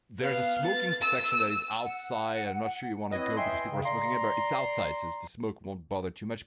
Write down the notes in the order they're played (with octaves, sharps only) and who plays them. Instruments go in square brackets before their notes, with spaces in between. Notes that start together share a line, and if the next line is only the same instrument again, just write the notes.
[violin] B3 F5
A6
E6 D#7
[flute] F#5
[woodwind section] C4 E4 B4 C#5 D#5
D#5 E5 G5 G#5 C6
C#3
D5 A#5 C6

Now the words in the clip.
There's a smoking section that is outside. I'm not sure you want to go because people are smoking it, but it's outside, so the smoke won't bother too much.